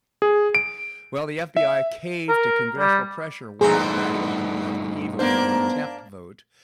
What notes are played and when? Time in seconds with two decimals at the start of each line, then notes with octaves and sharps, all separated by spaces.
0.22 G#4
0.55 D7
1.57 E5
2.29 A#4
2.78 G3
3.61 E2 G2 A3 B3 D#4 G#4 C5 A#5
5.19 A#3 B3 D4 C5